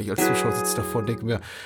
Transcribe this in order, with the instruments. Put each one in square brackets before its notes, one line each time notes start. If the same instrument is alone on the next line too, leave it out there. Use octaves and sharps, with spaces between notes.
[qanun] F#3 E4 B4 [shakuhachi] G#4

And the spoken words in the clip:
ich als Zuschauer sitze davor und denke mir,